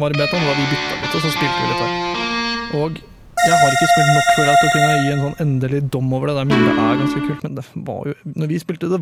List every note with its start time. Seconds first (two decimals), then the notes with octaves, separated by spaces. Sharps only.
0.15 D#5
0.34 D4 F#4
1.04 D4 D5
1.36 F3
2.15 A#3
3.37 F5 A#6
6.50 A3 D4 E4 F#4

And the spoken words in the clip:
var i betaen, og da vi bytta litt, og så spilte vi litt hver. Og jeg har ikke spilt nok for jeg, til å kunne gi en sånn endelig dom over det. Det er mulig det er ganske kult, men det var jo, når vi spilte det,